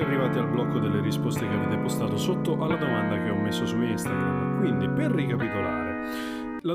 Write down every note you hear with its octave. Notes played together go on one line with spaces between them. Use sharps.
D3 F3 A3 C#4
D3 F3 G#3 B3
F3 A#3 D#4
C#3 F#3 B3
B3 D#4 G#4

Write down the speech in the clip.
arrivati al blocco delle risposte che avete postato sotto alla domanda che ho messo su Instagram. Quindi, per ricapitolare, la